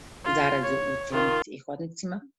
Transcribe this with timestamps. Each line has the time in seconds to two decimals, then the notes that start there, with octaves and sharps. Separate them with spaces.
0.24 F4
0.62 C#5
1.12 D#3 F4